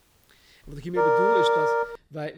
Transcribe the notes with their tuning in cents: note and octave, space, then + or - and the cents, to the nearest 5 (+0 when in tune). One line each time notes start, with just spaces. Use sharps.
A#4 +0 D5 +0